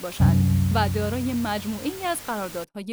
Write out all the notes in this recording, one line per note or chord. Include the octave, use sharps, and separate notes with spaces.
C2 F#2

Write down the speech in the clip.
باشند و دارای مجموعه ای از قراردادهای